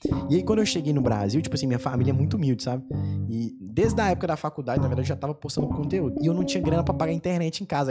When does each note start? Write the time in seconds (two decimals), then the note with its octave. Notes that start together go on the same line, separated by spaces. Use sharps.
0.05 D4
0.11 F2 C3 C#4
0.53 C#4
0.58 C4
1.00 C#4
1.04 G#2 C4
1.98 G2 D3
2.90 G2 D3
3.84 E2 C3
4.76 F#2 C#3
5.59 B3
5.70 F2 C3 C4
5.86 D4
5.93 C#4
6.17 D4
6.40 C#4
6.63 E2 C#3 D4
6.86 C#4